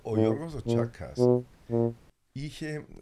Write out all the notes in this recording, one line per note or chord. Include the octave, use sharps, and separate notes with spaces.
A2
A#2
B2
A#2